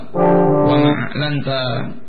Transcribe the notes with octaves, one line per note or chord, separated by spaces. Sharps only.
D3 F3 G4
D3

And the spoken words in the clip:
a'lanta